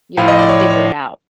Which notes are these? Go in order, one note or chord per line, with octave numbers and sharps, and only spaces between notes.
A2 F3 F5
D#5
D5
C#5
C#5
C#5